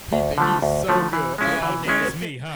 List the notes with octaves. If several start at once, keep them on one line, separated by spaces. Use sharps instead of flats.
D2
D3 F3 A3
D2
D3 F3 A3
E3
G#3 C#4 E4
E3
G#3 C#4 E4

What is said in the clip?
he think he's so good. Oh, okay. that's me, huh?